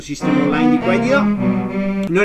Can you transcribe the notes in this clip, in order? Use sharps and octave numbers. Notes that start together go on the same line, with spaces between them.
C3 D#3 F#3 C4
B3
C3 E3 A#3
G#3
B2 F#3 G3
G3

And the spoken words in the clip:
sistema online di qua e di là. Noi